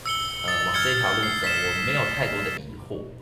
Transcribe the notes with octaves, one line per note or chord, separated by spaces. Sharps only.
E6 C#7 G7
D#6 A6
F6 G#6 C#7 G7
C7
B6 E7